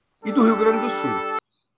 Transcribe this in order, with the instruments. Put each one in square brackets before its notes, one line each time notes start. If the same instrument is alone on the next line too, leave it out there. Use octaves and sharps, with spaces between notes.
[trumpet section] G3 D4 G4 A4